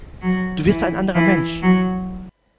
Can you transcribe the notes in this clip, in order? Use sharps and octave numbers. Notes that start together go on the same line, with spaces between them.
F#3
E3
E3
F#3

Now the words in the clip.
Du wirst ein anderer Mensch.